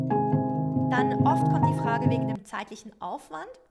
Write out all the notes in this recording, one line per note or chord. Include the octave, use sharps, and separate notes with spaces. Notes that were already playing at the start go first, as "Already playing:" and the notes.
Already playing: C3 D#3
G#3 G#5
C3 G#5
D#3
C3
G#3 G#5
C3
G#5
D#3
C3 A#5
G#3
C3